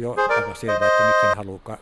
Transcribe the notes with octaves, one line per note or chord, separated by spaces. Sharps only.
G#4 C5
A#4 D5
C5 D#5
C5 D#5